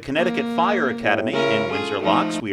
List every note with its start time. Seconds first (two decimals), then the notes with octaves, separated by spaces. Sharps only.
0.15 A#3
1.01 A2
1.32 C#3 C#4 E4 A#4
1.70 F4 G#4 A4
2.02 F3 A3 D#4